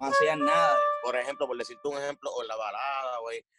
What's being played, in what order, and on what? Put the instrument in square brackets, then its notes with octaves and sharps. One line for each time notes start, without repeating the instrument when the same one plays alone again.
[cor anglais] C#5
D5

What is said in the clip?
hacían nada de eso. Por ejemplo, por decirte un ejemplo, o en la balada, güey.